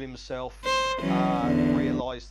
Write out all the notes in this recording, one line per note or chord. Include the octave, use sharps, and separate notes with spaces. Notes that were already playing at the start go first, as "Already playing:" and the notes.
C5
E3 F#3 C#4
E2 D3